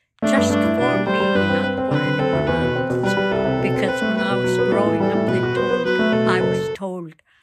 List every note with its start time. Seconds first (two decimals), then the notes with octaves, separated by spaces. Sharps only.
0.22 A3 D4
0.37 G2
0.50 A3 D4
0.64 E4
0.79 B2 D4
0.93 G3
1.07 G3 C5
1.20 G3
1.35 G2 B4
1.49 C4
1.63 C4
1.78 C4
1.91 D3 B4
2.06 D3
2.19 C4 A4
2.33 D2
2.47 E2 B4
2.62 B2
2.76 C4
2.90 B2
3.03 G3 B4
3.17 G3
3.31 C2 A4
3.45 C3
3.60 B2
3.74 C4
3.88 C4 B4
4.02 A3
4.16 B3 B4
4.30 B2
4.44 F#3
4.59 B3
4.72 A2 A4
4.86 E3
5.00 G3 A4
5.15 A2
5.28 B2 B4
5.43 F#4
5.56 B3 C5
5.71 B3
5.85 F#3 B4
5.99 A3
6.12 B2 A4
6.26 F#3
6.40 F#1